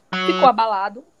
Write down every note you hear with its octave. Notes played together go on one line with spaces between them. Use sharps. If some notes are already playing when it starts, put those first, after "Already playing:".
F#3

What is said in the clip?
ficou abalado,